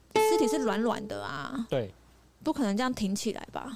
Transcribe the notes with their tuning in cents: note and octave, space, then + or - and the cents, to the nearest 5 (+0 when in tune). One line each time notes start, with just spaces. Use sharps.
A4 -20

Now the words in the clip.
尸体是软软的啊，对，不可能这样挺起来吧？